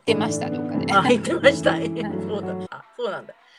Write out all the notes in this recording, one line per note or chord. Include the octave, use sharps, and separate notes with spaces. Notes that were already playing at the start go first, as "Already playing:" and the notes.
A2 D3 E3 A3 D4
E3 E4
D3 D4
B3
B3
B3
G2 C3 E3 A3 C4
F#2 E3 A3 E4
E3 E4
E3 E4
G2 F#3 A3
F#3 F#4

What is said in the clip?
てましたどっかで。あ、言ってました。そうだ。あ、そうなんだ。